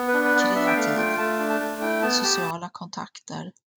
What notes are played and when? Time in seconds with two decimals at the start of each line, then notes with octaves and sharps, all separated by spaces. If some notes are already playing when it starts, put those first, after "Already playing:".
Already playing: B3
0.08 B4
0.14 D4
0.24 B4
0.35 B3 D5
0.55 D4 E5
0.67 G5
0.77 A3 F5
0.97 F4 G5
1.18 A3 A5
1.39 D4
1.50 A5
1.60 A3
1.81 E4 G5
2.02 B3 A5
2.23 G4 A5